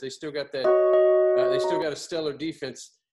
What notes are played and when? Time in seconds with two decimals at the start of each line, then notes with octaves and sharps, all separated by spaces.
0.64 F#4 C#5 D#5
0.93 D#5
1.64 A#5